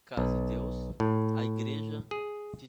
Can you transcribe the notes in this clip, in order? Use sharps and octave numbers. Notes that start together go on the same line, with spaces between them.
B1
A2
G#4